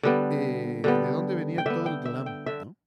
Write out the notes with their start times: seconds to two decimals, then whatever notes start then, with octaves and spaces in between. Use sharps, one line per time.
0.03 D3 G3 B3
0.84 D3 G3 B3
1.58 G5
1.66 D3 B3 E5
1.86 G5
2.05 E5
2.26 G5
2.46 D3 E5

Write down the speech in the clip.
eh, de dónde venía todo el glam, ¿no?